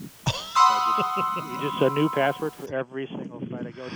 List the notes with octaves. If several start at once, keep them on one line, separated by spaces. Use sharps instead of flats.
F#5 B5 C6 D#6 E6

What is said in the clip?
I just, just a new password for every single site I go to.